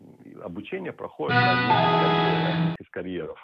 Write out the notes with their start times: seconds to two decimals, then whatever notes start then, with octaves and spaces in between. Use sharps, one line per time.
1.30 B2 B3 F#4
1.70 E3 D#4 E4 F#4 G#4 A5